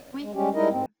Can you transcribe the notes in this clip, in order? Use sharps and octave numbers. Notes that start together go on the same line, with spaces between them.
G#3
G3 G#3 C#4 G4
G3 G#3 D#4 E4 A#4 D#5
G#2 C4